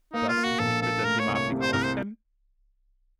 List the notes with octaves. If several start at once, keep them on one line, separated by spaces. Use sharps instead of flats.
A#3 D#4
F4
A#3
F#4
A#1 A4
A#3 A4
A3 A#4
C#5
C2
C#5
C3
C5
C2 A#4
C5